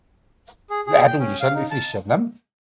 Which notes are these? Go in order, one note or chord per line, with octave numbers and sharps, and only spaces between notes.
G#4
G#4
G5
C#4
F5
D#4
A5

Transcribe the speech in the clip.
lehet úgy is enni, frissebb, nem?